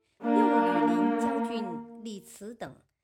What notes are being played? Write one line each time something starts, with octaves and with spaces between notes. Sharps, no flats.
A#3 D4
A#3